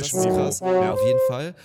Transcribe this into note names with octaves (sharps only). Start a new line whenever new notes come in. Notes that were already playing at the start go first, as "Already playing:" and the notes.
A2 D#3 F#3
C3 F#3
C5